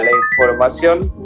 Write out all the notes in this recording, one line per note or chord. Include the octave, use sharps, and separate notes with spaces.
B6
D#6
A6
B6
G6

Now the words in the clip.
la información,